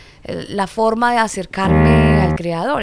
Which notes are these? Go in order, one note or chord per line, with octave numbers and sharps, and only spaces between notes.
D#2